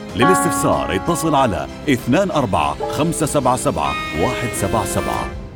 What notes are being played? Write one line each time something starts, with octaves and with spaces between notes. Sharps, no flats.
C#4 F#5
A4 D5 G#5
D#4 D#6
G#4 D#5
F4 C5
D5